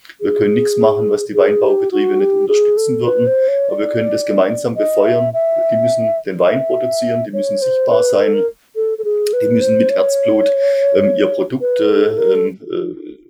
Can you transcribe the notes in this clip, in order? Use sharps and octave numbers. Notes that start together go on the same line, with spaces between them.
G#4
G#4
G4
F#4
G4
G#4
A4
B4
C5
C#5
D5
D#5
E5
E5
E5
C#5
C5
B4
A#4
A4
A#4
A4
A4
G#4
B4
C5
C#5
B4
A4
A#4
A4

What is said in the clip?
wir können nichts machen, was die Weinbaubetriebe nicht unterstützen würden, aber wir können das gemeinsam befeuern. Die müssen den Wein produzieren, die müssen sichtbar sein die müssen mit Herzblut ähm, ihr Produkt äh, ähm, äh,